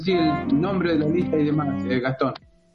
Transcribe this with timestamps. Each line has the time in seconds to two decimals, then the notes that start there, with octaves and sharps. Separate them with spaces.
0.13 F2 C3 D#3 G3 F4
0.48 A#3
0.83 G2 D#3 G3
1.18 C4
1.53 G2 G3 C#4